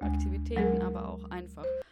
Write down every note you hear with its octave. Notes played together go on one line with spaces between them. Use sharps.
D2 G#3
F#3 G#3 G#4 A#4
C5